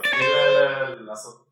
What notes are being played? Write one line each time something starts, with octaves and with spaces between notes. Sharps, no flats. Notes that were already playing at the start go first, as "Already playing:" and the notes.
D5
C#5
C5